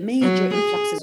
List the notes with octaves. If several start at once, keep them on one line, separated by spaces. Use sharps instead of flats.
F#3
G#4